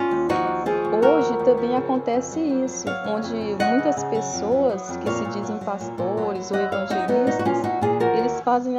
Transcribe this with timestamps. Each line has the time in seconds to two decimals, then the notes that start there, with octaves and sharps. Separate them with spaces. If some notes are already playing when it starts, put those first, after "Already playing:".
Already playing: C#4 F4
0.11 D#2
0.29 F3 D#4 F#4
0.47 D#2
0.66 F3 F4 G#4
0.85 D#2
1.02 D#2 F#4 A#4
1.21 F3
1.39 D#2
1.57 F3
1.77 C#3
1.94 C#3
2.13 F2
2.32 F#3
2.49 F2
2.67 F#3
2.86 F#3 C#5 F5
3.04 C#3
3.23 F2
3.41 C#3
3.59 F#3 D#5 F#5
3.79 C#3
3.97 C#3
4.15 F#3
4.33 F2
4.52 F#3
4.69 F#3
4.89 F2
5.06 A#2 C#5 F5
5.25 A#2
5.43 F#3
5.61 F#3
5.80 A#2
5.98 A#2
6.17 F#3
6.35 F#3
6.53 F#3 D#5 F#5
6.72 F#3 C#5 F5
6.90 F#3 D#4 F#4
7.08 F#3 B3 D#4
7.27 A#2 D#4 F#4
7.39 F#4
7.45 A#2 C#4 F4
7.63 A#2 D#4 F#4
7.81 A#2 F4 G#4
8.00 F3 F#4 A#4
8.19 D#2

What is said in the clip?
hoje também acontece isso, onde muitas pessoas que se dizem pastores ou evangelistas, eles fazem